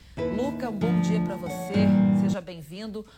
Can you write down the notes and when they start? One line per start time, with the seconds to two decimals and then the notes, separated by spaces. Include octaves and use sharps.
0.17 D#2 E4 B4
0.81 D2 F3
1.46 C#5 F#5
1.74 G2 A#2 E3 G3